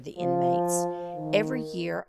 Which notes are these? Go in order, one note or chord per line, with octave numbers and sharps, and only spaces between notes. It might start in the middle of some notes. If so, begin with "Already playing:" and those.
F3
D#3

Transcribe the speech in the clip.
the inmates, Every year,